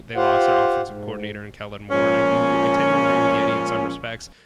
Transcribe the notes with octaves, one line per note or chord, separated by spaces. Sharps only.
F4 G4 C5 F5 F#5
G#2
A#2 F3 G#3 C#4